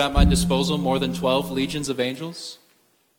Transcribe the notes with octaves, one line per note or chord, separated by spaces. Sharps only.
F3 D4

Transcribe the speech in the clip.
at my disposal more than 12 legions of angels?